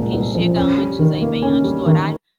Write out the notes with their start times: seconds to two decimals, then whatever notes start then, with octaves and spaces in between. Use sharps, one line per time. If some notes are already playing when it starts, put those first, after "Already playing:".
Already playing: C2 A#2 F3 G#3
0.13 C2
0.35 F3
0.56 C#4
0.78 G3
0.99 D#3
1.21 A#3
1.42 C#4
1.64 G3
1.86 D#3